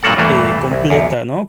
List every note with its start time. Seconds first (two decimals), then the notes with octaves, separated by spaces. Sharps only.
0.03 G2 A#2 F#3 A#3 A4 F#5
0.17 E2 G2 E3 A3 A#3
0.72 C2
0.90 B1 E2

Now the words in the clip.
eh, completa, ¿no?